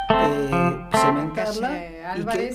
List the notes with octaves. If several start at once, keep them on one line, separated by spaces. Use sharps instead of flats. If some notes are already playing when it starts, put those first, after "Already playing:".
Already playing: G5
A3 C4
F3
A3 C4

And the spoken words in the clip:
eh, cementarla calle y que- Álvarez.